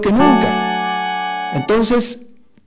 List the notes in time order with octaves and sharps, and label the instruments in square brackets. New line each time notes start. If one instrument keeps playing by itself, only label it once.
[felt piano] F#3 A3 [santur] D4 [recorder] F#5 [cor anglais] G#5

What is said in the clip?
que nunca. Entonces,